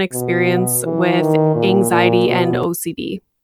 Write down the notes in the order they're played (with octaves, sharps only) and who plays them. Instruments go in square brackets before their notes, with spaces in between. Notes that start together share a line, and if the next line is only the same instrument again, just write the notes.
[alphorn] B2
E3
D#3
A#2
A#2
B2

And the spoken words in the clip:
experience with anxiety and OCD?